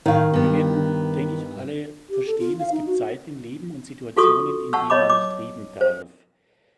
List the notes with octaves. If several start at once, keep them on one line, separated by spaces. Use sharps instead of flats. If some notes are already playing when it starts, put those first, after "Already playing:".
A2 D#3 F5
G2 B3
G4
A4
F4
F5
D#4
F#4
F4 F#4 A4 C6 C#6 D#6
F#5 A5 C#6 E6
C#5 D#5 B5 D6
D6
C5